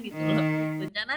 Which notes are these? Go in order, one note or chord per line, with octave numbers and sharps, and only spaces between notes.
D#3